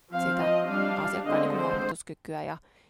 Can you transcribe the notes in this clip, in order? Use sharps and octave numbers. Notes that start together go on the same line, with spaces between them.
F3 C4 F5
D#5
G3 D4 F5
D3 G#3 C4 D#5
C5